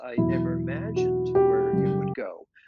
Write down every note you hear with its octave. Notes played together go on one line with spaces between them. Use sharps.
E2 B2 F#3 E4
F#4
G4
F#2 C#3 G3